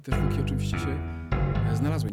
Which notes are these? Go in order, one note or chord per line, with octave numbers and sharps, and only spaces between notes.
G1
E2
F#1
G#1